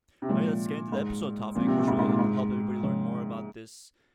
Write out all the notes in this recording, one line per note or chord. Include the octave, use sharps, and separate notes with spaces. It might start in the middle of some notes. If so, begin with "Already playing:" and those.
C3
A#2 F3 G#3 C#4
G#2
A#2 F3 G#3 C4
C3
A#2
G#2
G#2
A#2
G#2
C3 F3 G#3 C#4